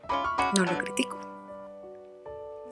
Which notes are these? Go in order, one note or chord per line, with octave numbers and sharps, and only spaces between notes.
G#3 C#4 F4 B5 D6
C#6 F6
G#3 C#4 F#4 B5 D6
D3 F#3 A3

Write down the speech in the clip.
no lo critico.